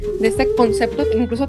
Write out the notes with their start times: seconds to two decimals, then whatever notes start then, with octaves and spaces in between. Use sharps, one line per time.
0.01 G#4
0.13 F#4
0.18 G4
0.33 G#4
0.50 A4
0.66 G4
0.83 A#4
0.99 A4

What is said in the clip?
de este concepto incluso